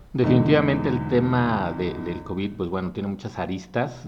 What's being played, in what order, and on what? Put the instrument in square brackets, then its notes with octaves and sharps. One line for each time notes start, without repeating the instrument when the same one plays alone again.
[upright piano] E2 G#2 D3 A3 D4 D#4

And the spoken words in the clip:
Definitivamente el tema de, del COVID, pues bueno, tiene muchas aristas.